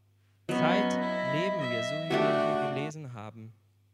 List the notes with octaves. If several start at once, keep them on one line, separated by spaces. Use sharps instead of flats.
F#3 B3 C#4 D#5
E4
E5
A3 D4 F#4 G4 E5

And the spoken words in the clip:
Zeit leben wir, so wie wir hier gelesen haben.